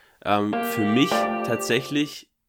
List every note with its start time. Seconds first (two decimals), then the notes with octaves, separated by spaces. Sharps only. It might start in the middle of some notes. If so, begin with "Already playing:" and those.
0.53 A#3 G4
1.11 F3 A3 D5 G5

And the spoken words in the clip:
Ähm, für mich tatsächlich